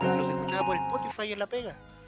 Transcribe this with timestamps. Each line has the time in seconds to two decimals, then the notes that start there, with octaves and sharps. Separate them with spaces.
0.01 C#3 F#3 C4 F#4 C5 A#5
0.48 A#5
0.61 G#5